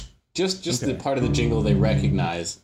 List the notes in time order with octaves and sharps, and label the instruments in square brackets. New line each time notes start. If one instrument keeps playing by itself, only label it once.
[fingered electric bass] G#1 C#2 D3
[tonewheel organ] C#3 G3